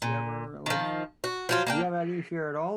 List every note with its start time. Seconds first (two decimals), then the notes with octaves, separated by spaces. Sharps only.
0.02 A#2
0.66 D#3 F3
1.24 F#4
1.49 F3 F#3 F4
1.67 A#3 D4 G5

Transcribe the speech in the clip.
Do you ever like? Do you have any fear at all?